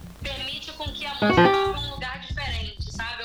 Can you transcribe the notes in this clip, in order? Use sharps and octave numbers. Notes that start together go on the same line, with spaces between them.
G#3
F#4
F3
G4